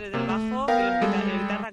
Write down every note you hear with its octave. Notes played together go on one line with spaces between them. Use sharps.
C3 A#3
A3
B3 A#4 F5 G5
G3 G#3 A4